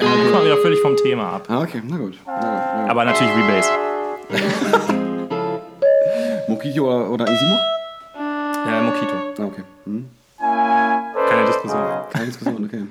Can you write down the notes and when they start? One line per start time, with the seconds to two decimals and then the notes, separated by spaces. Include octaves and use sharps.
0.02 G#4 C6
2.27 C4 F5 A5
3.07 D4 F#4 G#4 E5 C6
4.30 D#3 G3 C#4
4.43 F#3 G3 A3 C#4 D4 G4
4.63 D3 G3 G#3 D#4 G#4
4.87 F3 G#3 C4
5.30 C#3 F3 E4 F4 A4 A5
5.82 C#5 D#5
7.27 E5
8.16 D4
8.68 C#5
10.41 A#3 C#4 E4 G#5
11.15 C#4 A4 B4 C5 D5 D#5
11.66 B1 C#3 F#3 G#4 C5 D#5